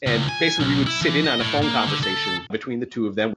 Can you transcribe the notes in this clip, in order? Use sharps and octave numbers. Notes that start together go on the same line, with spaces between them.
C#2
G#5
B1
E4
E3
D#5
A2
A#3
D3
A4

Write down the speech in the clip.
And basically we would sit in on a phone conversation between the two of them